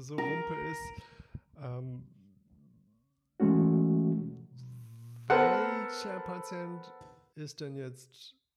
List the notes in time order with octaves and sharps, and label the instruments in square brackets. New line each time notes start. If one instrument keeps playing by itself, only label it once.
[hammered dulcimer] A#4
[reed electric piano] E3 G#3 A3 C#4 F#4
[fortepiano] B3 A4 A#4 C5 F#5